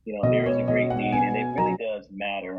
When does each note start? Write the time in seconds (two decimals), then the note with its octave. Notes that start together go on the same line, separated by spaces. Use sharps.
0.23 B2 D#5
0.46 C#5
0.68 B2 D#5
0.90 F#5
1.12 B3 G#5
1.58 F#3 A#5